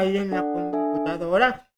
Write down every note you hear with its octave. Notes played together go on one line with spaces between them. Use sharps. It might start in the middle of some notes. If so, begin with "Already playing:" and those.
D4 A4 D5 F#5
D4 A4 E5 G#5